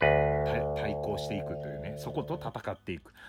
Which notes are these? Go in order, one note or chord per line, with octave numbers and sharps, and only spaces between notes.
D2 B4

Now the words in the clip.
対抗していくというね、そこと戦っていく。